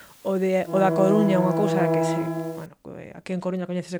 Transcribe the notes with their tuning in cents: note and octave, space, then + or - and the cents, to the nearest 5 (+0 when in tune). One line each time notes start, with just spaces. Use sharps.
E3 -25 E4 +30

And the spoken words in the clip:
o, de, o da Coruña unha cousa que se, bueno, eh, aquí en Coruña coñecese